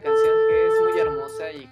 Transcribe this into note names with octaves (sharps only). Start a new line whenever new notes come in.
A4